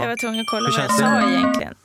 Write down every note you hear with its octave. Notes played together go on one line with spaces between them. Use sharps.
D7
G7
D6
D#6
A3
G#6
C4
A#3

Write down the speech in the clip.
Jag var tvungen att kolla Hur vad jag sa då? egentligen.